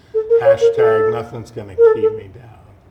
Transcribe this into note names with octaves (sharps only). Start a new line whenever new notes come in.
A4
A#4
C#5
A#4
A4
A#4
A4
A4